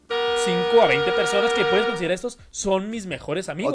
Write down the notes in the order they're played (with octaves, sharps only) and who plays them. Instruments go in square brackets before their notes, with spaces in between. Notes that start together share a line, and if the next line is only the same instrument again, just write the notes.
[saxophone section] B3 G4 A#4